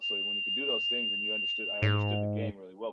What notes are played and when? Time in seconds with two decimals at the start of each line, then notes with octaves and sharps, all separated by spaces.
0.02 F7
1.82 G#2